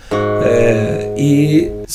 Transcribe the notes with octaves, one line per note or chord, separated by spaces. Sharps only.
G#2 F#4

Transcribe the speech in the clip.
É, e